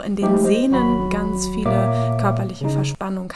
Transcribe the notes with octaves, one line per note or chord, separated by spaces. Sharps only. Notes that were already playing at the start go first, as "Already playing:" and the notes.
F3 G#3 A3 D#4 G4
C5 D#5
G#1 F#3 F#4 B5
A#2 A#3 C#5 E5 D6
C#3 D#4